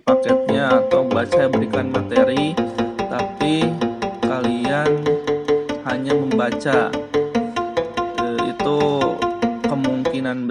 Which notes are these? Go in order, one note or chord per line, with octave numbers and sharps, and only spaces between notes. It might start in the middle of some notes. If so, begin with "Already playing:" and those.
C4
C4
A1
C4
F3
G2
F3
A1
G2
G2
C4
G3
A#2
A#2
G3
G3
G3
A#2
A#2
G3
A#2
A#2
G3
D3
D3
D3
D3
D4
D4
D3
A3
D4
D3
D4
D3
A#3
F4
E3
F4
F4
F4
G3
G3
F4
F4
A#3
A#3
D4
E3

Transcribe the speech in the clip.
paketnya atau baca berikan materi, tapi kalian hanya membaca. E, itu kemungkinan